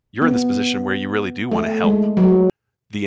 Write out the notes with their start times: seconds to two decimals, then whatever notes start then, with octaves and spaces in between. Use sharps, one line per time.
0.22 B3
1.52 A3
1.84 G#3
2.17 F#3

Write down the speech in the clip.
you're in this position where you really do want to help the